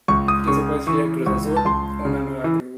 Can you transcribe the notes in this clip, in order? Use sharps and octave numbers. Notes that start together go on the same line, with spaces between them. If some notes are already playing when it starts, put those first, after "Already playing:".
C#2 C#6
D#6
C#3 C#6
E3 C#6
C#2 C#6
A5
C#2 C6
C#3
E3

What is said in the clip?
¿qué se puede decir? El Cruz Azul, una nueva